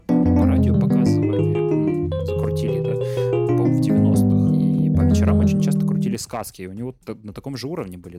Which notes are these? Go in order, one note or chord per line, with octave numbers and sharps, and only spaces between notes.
F3 B3 D4
F2 B3 D4
D4
F2 G#3 C4
C3 G#3
D#3 G3
D#3 G3 B3
G#2 D4 F4
G#2 D#4 G4
B4
D#3 F4 G#4
D#3 F4 G#4
D#3 D#4 G4
D#3 D4 F4
F2
C5
F2 B4
G#4 C5
D#3
D#3
B2 G4 B4
B2 G4 B4
B2 G#4 C5
B2 G4 B4
B2 F4 G#4
B2 D4 F4
D#3 C4 D#4
D#3
G#3 C4
G#2
G#2 G3 B3
D#3
D#3
D#3
D#3
F2
B3
F2 G#3
D#3 G#3
D#3 G3
D#3
D#3